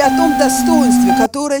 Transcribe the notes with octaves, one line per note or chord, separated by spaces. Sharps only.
C4 G5
C4
B3
C4 G5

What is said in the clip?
о том достоинстве, которое